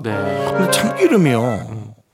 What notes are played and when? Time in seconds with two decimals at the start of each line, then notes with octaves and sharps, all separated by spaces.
0.09 C#3 G3 A#4
0.24 E5
0.38 C#5
0.53 A#4
0.67 C5
0.83 C#5
0.97 E5
1.26 F5
1.41 E5